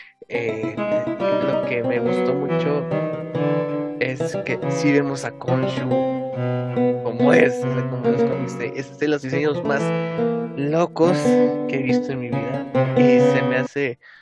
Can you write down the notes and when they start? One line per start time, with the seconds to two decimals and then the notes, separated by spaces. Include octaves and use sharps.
0.35 C#4
0.49 E4
0.63 E4
0.77 G#3 E4
0.91 D#4
1.07 E4
1.20 G3 F4
1.32 D#4
1.42 E4
1.53 D#4
1.63 C#4
1.84 C4
1.96 A#3
2.05 F#3 B3
2.49 E3
2.91 D#3 G3
3.13 D#3
3.34 D3 E3
4.20 E3
4.34 G3
4.49 F#3
4.62 C#3 E3
5.48 C3 F3
5.62 G3
5.77 C#4
5.91 C4
6.33 B2
6.76 B3
7.19 B3
7.62 C3
8.04 C#3 A#3
8.19 A#3
8.32 F#3
9.32 E3
9.43 D#3
9.54 F3
9.65 A3
9.76 E3
10.18 A#3
11.03 D3 C4
11.25 B3
11.89 B3
12.32 C#3 C#4
12.54 C#4
12.74 C3 C4
12.96 B3
13.17 C#3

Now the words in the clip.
eh, lo que me gustó mucho es que si vemos a Konshu como es, o sea, como en los cómics, es de los diseños más locos que he visto en mi vida y se me hace